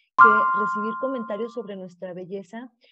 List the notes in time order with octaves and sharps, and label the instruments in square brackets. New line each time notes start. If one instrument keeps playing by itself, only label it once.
[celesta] C6 D6 F6